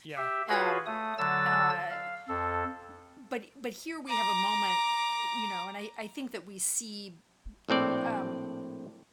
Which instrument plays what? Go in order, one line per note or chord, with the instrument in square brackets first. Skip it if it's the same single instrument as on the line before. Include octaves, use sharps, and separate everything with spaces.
[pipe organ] G4 E5
F4 F#4 G#4 B4 C#5
A3 D#6
D3 F#3 A5 E6 A6
F5
F2 A4
[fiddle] A#5 D6
[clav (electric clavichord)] A#1 A2 C4 D5